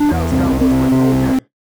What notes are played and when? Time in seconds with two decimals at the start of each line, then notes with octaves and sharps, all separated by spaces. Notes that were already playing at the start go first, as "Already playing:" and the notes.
Already playing: D4
0.11 E2
0.31 C2 C4
0.51 C2
0.61 C4
0.71 C3
0.91 C3
1.12 C2